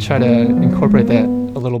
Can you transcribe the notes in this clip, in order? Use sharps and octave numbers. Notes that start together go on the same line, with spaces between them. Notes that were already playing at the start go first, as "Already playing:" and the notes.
Already playing: G#2
A#3
B3
F3
F#3
G#3
A#3
B3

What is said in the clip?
try to incorporate that a little